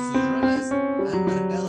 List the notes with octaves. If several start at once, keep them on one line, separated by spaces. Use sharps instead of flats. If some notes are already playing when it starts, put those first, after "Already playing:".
Already playing: B3
C4
C4
C4
C#4
G3
F#3
F#3